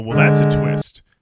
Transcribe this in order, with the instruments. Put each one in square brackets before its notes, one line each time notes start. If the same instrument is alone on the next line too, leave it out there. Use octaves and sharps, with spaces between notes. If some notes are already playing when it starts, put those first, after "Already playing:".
[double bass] D3 G#3